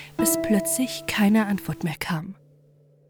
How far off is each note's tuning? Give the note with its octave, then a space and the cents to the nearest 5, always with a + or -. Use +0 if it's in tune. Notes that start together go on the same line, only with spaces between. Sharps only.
E4 +0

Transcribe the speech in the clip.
bis plötzlich keine Antwort mehr kam.